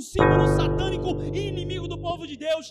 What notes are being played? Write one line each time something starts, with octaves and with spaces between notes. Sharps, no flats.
G1 B2 D#4 G#5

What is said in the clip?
símbolo satânico e inimigo do povo de Deus,